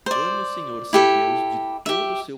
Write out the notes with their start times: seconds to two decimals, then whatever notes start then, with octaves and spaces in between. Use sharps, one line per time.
0.06 C5 D5
0.93 E4 G4 A4
1.86 G4 E5